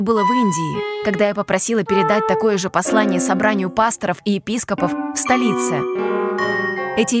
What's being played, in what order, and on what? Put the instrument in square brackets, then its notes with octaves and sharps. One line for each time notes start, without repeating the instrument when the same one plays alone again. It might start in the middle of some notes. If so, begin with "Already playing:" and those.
[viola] B5
G#4
[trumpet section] A4
[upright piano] C4 F4 C#5 D#5
[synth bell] C#4 [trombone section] D4
[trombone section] B3 [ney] F#4 [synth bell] C#6 D6 D7
[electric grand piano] G3 A#3 [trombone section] G#3
[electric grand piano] A#1 G3 [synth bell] C#6 A#6
[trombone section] C#3 F#3 [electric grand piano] C5 G5 C7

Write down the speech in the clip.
было в Индии, когда я попросила передать такое же послание собранию пасторов и епископов в столице. Эти